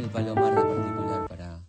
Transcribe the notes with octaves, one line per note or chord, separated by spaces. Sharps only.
A2
A2 G4
D#4 A4
A2
D#4